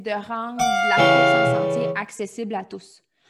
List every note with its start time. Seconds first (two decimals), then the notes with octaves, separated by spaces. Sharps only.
0.59 F5 F#5 D6
0.97 C#3 E3 G3